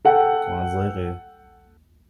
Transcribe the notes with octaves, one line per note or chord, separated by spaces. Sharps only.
A4 F#5 G5